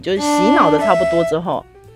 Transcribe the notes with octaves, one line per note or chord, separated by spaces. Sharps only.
D4
E5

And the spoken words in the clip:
就是洗脑的差不多之后，